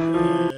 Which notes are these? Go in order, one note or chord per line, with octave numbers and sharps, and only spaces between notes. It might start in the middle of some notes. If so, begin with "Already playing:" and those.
Already playing: E3
F3